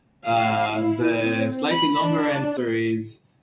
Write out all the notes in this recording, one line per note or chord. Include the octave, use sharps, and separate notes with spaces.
F5
E4
C4
B5
D4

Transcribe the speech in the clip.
Uh, the slightly longer answer is